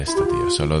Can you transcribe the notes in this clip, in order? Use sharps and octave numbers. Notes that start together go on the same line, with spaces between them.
E4
G4
F4